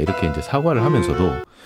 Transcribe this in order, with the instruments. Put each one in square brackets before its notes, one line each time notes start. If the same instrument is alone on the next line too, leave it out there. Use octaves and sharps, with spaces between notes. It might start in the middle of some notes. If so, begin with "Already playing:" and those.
[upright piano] B4 E5 F5
[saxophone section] F3
F#4 A4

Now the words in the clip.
이렇게 이제 사과를 하면서도